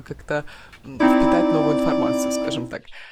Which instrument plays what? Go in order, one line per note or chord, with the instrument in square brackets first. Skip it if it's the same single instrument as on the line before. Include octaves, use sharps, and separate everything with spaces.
[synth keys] C4 D#4 E4 [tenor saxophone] D5